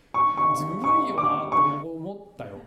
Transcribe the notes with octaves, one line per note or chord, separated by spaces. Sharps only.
C#6
C#6
C#6
D6
C#6